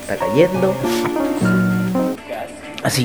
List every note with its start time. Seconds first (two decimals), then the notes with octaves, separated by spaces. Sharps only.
0.21 C#5 A#5
0.54 C3 G#5
0.83 A#3 D4 F4
1.16 C#4 D#4
1.41 A#2 F#3 D#4 F6
1.95 C4 D#4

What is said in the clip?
está cayendo. Así